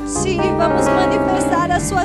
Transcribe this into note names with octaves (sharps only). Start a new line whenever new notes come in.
D#2 C#3 G#3 F4 G#4
D#4 G4
D#4
C#4
C4
C#4
F2 D#3 G3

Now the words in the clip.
ti. Vamos manifestar a sua